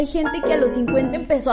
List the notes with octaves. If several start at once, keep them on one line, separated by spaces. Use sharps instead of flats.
A5 A#5 F6 G#6
G#3 B3 F#4 A#4 B4 C#5
F1 E3 D#4 F6 E7
B3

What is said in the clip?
hay gente que a los 50 empezó